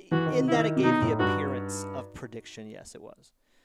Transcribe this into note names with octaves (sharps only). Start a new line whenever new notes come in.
E3 F#4
D#3
C3
D#3 E4
C3
B2 D#4
A2
G2 F#4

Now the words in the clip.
in that it gave the appearance of prediction. Yes, it was.